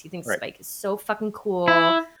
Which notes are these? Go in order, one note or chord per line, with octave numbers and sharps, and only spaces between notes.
E4